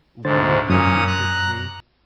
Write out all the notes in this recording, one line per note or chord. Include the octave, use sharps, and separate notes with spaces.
D2 G#2 D3 C5 A6
F#2 A#2 C#4 D#6
A#5 F#6